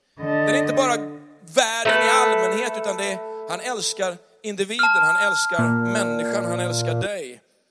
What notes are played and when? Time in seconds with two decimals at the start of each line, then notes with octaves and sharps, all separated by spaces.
0.20 D3 D#5
1.85 A3 A4 B4
4.79 A5 F6
5.59 A#2